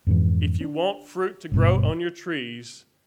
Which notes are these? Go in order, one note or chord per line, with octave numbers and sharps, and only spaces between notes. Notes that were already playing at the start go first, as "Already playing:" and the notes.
F2 G#2 E3
C#4 D4
G#1 G2 B2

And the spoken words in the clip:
if you want fruit to grow on your trees,